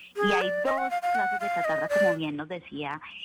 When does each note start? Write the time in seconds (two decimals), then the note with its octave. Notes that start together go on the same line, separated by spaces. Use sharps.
0.16 G#4
0.41 D5
0.66 D#5
0.78 F#5
0.91 F5
1.02 F5
1.15 F#5
1.40 F5
1.65 D#5
1.89 D5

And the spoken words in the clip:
y hay dos clases de chatarra, como bien nos decía